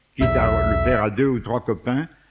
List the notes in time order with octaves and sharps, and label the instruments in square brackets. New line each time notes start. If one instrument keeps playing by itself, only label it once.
[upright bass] B1 E2 [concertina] E5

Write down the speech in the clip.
quitte à le faire à deux ou trois copains,